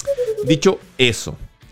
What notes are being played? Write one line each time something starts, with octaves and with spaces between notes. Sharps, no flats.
C#5
B4
A4
G#4
B4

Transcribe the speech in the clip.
Dicho eso,